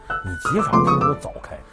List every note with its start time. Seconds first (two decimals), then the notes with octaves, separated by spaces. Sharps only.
0.10 E6 F#6
0.45 D#6 F6
0.59 D6 E6
0.73 F2 C#3 F3 G#3 B3 C6 D6
0.87 C#6 D#6
1.01 D6 E6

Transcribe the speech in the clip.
你极少听说早开。